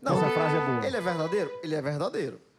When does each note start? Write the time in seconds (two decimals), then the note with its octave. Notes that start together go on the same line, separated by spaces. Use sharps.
0.13 B3 A4
0.93 B4